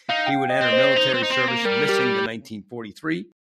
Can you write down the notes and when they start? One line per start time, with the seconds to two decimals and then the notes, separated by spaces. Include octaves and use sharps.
0.09 D#4 F5
0.27 G5
0.50 D#5
0.61 C4
0.72 C5
0.96 D#4
1.14 C4
1.23 D#4
1.31 C4
1.48 A#3
1.65 G3 A#4
1.89 G4